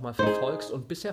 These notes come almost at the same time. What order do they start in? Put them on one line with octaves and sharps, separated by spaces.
C5 D#4 G#4